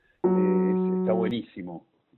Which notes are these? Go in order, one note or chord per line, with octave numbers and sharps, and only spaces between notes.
F#3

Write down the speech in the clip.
eh, está buenísimo,